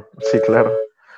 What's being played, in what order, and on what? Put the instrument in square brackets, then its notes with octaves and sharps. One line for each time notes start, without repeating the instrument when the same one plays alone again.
[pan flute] A4 [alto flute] C#5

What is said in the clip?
sí claro.